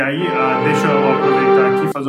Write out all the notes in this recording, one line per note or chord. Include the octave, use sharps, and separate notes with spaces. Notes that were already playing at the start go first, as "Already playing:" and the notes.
D#3 G3 C4 A4
G4